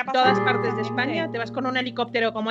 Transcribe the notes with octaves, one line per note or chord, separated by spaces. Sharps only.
A#2 G3 G#4 D5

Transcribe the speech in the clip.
en pasar. todas partes de. España te vas con un helicóptero como